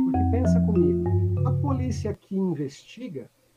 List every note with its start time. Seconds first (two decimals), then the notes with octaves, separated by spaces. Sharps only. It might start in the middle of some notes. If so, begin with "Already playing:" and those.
Already playing: C4
0.14 F2
0.45 F3
0.75 F4
1.06 G2
1.37 C#3
1.68 F2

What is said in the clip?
Porque pensa comigo, a polícia que investiga